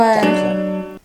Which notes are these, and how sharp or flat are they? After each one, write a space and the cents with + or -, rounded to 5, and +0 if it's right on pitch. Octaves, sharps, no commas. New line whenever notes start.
F#3 +35 D4 +30